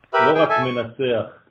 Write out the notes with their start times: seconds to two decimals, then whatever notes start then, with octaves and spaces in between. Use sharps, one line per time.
0.14 G4 A#4 B4 E5 B5
0.34 G#4 G5
0.49 A4 E5 G#5
0.62 C#6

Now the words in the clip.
לא רק מנצח